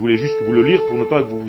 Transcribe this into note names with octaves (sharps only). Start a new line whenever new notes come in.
A4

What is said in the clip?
voulais juste vous le lire pour ne pas que vous